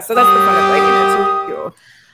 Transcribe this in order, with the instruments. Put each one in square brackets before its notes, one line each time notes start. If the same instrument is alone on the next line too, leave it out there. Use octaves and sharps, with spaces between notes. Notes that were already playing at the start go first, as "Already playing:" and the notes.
[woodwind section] F#2 G3 D#6 [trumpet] G4